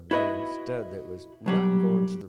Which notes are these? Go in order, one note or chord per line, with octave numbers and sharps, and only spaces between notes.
E4 F#4 B4 D#5 E5
B1 F#3 G3